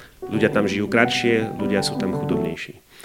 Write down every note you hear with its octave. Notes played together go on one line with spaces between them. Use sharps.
F#4
D3 G4
F#3 B3
A2
G3 B3
B2 F#5
G3 B3
B2 G5
G3 B3
D3 G5
G3 B3
D3
F#3 A3